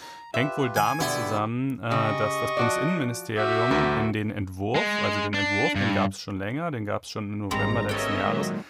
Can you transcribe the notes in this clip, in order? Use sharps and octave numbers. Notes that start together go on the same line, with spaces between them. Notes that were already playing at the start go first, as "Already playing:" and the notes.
A#5
F4 G4 B4 E5
G#5
B2 D3 B3 E4 G4
C#3 G4 D#5 C#6
F3 F#4 D5
F#4 G4 E5
D2 A#4
G#3
D4
G2
G#1 G2 G3 G#3 C4 A#5
B3 C#4 A4 A#4 C#5 D#5 E5 G5
A#2 D#3 F#3 G#3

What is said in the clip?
hängt wohl damit zusammen, äh, dass das Bundesinnenministerium in den Entwurf, also den Entwurf, den gab es schon länger, den gab es schon im November letzten Jahres,